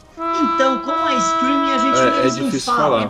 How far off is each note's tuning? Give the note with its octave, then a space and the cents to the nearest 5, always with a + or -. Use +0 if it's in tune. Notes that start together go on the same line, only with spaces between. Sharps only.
E4 +20
E4 -15